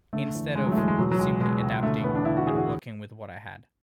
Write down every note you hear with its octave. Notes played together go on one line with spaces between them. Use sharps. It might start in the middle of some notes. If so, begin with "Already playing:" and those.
D3 A3
E2
D3 G#3
F#3
A3
E2 G#3
G#3
B2 F#3
F#3
C#2 G#3
B2 G#3
C#2
D3 A3
E2 B3
D4
D3 E4
F#4
E2 G#4
F#4